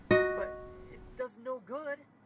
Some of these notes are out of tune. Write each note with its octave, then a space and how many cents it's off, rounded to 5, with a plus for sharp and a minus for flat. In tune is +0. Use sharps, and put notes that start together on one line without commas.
F#4 +0 D#5 +0